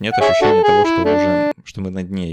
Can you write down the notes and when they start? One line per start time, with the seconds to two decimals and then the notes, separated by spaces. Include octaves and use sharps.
0.13 F#5
0.21 G#4 C#5 E5
0.42 D4 F#4 A4
0.63 G#4
0.84 E4
1.05 A3 D4